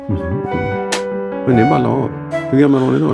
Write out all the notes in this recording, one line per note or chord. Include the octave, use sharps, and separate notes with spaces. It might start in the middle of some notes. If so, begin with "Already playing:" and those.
Already playing: C#4
G3
C#5
G3
F#5
B4
G3
B4
G3
C#4
E2 F#5
D3
D3
D3
E4 E5